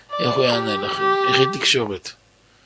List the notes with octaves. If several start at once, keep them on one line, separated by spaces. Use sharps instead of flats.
D5
G4
G4